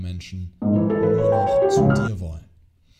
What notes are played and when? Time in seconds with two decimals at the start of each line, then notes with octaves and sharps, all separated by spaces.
0.62 G#2
0.75 E3
0.90 A4
1.03 B4
1.18 C#5
1.32 G5
1.46 C#5
1.62 G4
1.77 C#2
1.90 F6